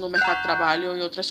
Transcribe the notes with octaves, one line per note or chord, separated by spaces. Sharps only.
F#5 A#5 C#6 F#6 G6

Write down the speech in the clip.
no mercado de trabalho ou em outras